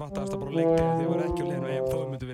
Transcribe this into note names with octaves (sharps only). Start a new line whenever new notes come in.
G3
E3
F3
C3